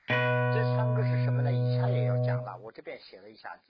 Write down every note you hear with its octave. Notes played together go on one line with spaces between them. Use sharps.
B2 B4